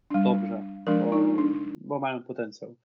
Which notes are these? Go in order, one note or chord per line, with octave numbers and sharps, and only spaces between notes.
G3 D4
F3 G#3 D4 A#4
D#4
D4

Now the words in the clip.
dobrze, bo, bo mają potencjał.